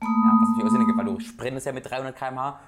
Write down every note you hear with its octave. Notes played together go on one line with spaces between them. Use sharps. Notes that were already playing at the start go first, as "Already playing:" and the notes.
A3 A#3 B5 D#6